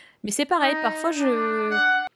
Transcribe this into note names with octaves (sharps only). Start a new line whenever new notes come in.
D#4
D4
F#5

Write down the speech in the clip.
mais c'est pareil, parfois, je